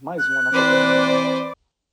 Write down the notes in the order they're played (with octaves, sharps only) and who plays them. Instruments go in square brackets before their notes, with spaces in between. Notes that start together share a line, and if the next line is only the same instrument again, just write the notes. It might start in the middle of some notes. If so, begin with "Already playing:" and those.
[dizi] F#6
[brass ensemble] E3 C4 [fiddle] B4 C5 [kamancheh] D5 D6